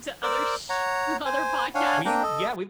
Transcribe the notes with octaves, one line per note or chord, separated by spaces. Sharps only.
A#4 C5 D5 D6 E6
C#5 F#5 A#5
C5 G#5
D4 C#5 F5 F#5 G#5
A#3 C4 D4 G5 A#5
A4 D#5